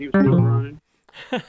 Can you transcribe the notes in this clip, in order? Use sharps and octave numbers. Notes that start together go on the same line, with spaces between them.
G3
C#4
C3
F3
A#2